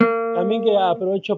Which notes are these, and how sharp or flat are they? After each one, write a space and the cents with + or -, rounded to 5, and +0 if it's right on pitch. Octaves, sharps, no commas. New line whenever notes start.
A#3 -30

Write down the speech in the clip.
También que aprovecho